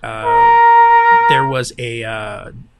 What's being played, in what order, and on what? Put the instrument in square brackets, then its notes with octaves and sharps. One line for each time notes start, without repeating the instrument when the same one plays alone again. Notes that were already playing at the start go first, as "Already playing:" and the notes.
[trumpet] A#4